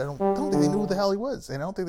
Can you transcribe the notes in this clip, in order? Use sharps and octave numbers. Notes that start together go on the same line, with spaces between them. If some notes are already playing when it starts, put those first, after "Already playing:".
G3
D3